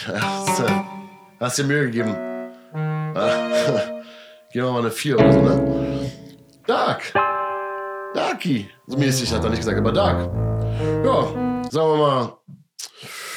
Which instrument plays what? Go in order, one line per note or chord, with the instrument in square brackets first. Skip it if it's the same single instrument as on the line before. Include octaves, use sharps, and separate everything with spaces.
[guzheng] G3
F#3
G3
[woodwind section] F#3 B3 E5
D#3
[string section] A#3 D#5 [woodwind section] F4 A#4
[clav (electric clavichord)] C2 C#3 E3 A3
[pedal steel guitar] G4 D5 G#5 C6 E6
[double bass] C3
E2
G#1
F2
A1
D#3
B3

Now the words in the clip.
Ja, hast dir Mühe gegeben. Ja, geben wir mal eine vier oder so, ne? Dark. Darky. So mäßig hat er nicht gesagt, aber Dark. Ja, sagen wir mal,